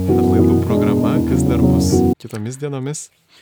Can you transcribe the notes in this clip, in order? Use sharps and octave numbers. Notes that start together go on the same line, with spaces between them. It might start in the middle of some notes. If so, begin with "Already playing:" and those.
Already playing: F#2
E3 B3 F#4
F#2
E3 B3 F#4
B2
G#3 D4
B2
G#3 D4
E2
C#3 F#3
E2
C#3 F#3
F#2
E3 B3 F#4